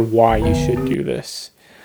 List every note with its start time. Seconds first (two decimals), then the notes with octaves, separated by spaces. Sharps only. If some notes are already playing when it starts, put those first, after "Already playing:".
0.29 B2 F#3
0.42 C2 F2 D3 B3 E5
0.57 F4
0.76 C3 C4 G4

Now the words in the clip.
why you should do this.